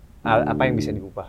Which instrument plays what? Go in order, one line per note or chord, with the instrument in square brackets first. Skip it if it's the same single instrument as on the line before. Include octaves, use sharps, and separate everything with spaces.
[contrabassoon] D2